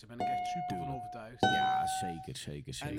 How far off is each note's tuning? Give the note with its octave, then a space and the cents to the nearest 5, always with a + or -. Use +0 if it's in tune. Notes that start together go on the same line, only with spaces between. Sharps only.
F#5 -45
F#5 +40